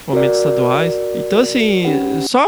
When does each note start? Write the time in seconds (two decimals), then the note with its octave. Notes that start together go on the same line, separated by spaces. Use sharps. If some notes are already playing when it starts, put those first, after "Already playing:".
0.13 F#4 A#4 D5
1.85 C#4 G4 B4 F#5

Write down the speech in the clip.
fomento estaduais. Então, assim, só